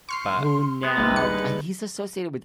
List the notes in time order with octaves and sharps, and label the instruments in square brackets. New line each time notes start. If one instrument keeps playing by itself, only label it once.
[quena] C6 [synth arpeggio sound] C#6 F6 C7
[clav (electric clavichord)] G#3 B3
[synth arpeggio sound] G#1 C#2 A#3 [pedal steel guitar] G3 D#4 B4 [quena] G#4
[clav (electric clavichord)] D3 [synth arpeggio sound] C#7